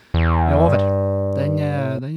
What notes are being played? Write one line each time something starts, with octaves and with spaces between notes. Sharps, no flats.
E2
G2
A2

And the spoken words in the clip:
er over. Den, den